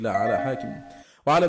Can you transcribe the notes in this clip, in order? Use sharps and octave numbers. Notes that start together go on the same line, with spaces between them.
F5
D#5
C#4